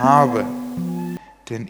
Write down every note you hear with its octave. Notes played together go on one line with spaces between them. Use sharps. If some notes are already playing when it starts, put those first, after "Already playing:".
B3
F3